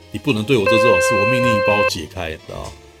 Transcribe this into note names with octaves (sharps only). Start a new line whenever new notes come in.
C5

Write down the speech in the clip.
你不能对我做这种事，我命令你把我解开，知道吗？